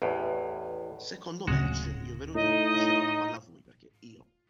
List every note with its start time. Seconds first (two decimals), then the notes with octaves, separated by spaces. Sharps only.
0.02 A1 E2 A2
1.47 D1 C#3 G#3 F#4
2.35 A2 D#4 D#5